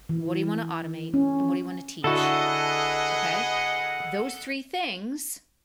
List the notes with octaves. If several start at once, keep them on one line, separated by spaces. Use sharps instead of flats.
E3
C#4
D3 E4 F#4 G#4 A4 B4 D#5 F#5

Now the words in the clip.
What do you want to automate? And what do you want to teach? Okay. Those three things,